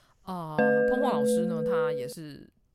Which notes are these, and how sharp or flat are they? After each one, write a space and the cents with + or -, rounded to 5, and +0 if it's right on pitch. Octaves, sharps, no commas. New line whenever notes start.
A3 +0 B4 +0